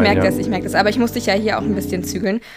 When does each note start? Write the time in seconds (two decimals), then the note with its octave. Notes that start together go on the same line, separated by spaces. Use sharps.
0.06 G1 G2 D#3 B3
1.60 F2 D3 G#3